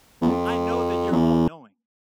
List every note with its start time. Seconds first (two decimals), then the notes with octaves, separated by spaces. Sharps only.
0.21 E2
0.27 F2
1.13 E2